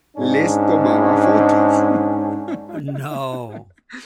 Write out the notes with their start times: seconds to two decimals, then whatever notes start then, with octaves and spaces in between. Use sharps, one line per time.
0.17 G#2 C#4 D4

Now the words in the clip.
les tomaba fotos. No.